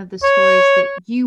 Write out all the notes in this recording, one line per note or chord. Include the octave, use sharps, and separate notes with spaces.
C#5